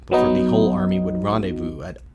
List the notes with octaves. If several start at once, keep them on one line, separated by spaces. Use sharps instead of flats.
F#3 B3 D#4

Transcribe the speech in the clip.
before the whole army would rendezvous at